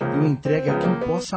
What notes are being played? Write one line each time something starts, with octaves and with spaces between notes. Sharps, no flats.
C#2 C#3 F3 A#3
C4
C#2 C#3 F3 B3
A#3
B3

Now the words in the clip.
e o entregue a quem possa